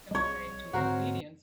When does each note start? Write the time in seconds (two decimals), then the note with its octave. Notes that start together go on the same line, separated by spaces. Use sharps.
0.11 B1 G3 C#5 D#5
0.73 G#2 D3 C4 F#4 A#4 C5